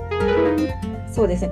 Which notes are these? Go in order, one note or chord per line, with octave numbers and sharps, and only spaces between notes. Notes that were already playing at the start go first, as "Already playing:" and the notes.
Already playing: A#4
G#4
A#4
B4
E4
D#4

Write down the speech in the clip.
そうですね。